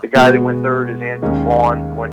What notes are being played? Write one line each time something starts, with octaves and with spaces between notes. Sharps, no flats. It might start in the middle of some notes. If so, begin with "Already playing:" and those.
B2 G#3 B3 F#4
D#2 D#3 G#3 C#4